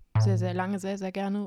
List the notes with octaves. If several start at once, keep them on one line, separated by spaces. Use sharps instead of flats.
A2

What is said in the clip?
sehr, sehr lange, sehr, sehr gerne.